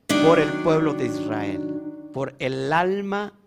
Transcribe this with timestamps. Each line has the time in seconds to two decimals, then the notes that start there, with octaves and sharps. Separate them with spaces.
0.09 D#3 F#3 D4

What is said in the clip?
por el pueblo de Israel, por el alma